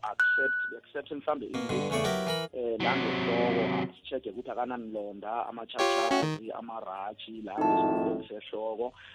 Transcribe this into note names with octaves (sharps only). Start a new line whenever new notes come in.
F#6
B2 A#3
G2 B2 D3
E2 C#3 A3 C#5 D5
F#3 B3 E4 G4 A#4
E3 A#4 B5
C3 F#3
F4 G4 C#5
C#4 F#4
D#3
G#1 F2 A2 D#4 A5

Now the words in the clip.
Accept accept mhlambe ingukuthi eh la ngehloko si-check-e ukuthi akananilonda ama-chachazi ama-raji la ngesikhumbeni sehloko.